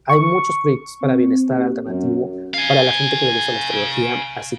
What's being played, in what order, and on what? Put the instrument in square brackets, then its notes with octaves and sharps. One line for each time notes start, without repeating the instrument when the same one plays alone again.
[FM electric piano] C#6
[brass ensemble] C4
D#2
F#2
[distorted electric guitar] F5 G#5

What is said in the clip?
hay muchos proyectos para bienestar alternativo para la gente que le gusta la astrología, así